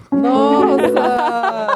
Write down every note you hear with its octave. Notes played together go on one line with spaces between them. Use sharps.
C#4
A3
F#4
B4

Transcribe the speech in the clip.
nossa!